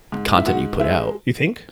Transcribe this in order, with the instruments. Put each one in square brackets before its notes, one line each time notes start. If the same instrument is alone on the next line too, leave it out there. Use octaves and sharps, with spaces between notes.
[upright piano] G#2
E4
G#2 F#4
G#3 E4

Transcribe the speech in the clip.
content you put out you think?